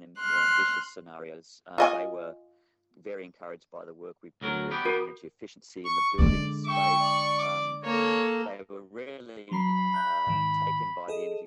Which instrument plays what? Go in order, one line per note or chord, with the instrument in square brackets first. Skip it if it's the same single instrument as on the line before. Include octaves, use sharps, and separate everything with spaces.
[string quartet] C6 F6 F#6
[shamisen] F4 D#5 G#5
[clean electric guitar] D2 F#3 A#4
B3 G4
[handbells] F#4 A#4
[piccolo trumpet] C#6
[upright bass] D3 G#3 [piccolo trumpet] D5
[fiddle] E5 G5 [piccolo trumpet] C#6
[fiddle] D5
[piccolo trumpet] D6
[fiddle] A#3 A4 [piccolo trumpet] C#5
[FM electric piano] F#3 A#5 C7 [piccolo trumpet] B5
[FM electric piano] A#5 F#6 G6
G#2 D#3
G#4 A4 D#5